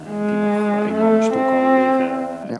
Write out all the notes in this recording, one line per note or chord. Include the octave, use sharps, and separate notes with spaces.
G#3
A3
C4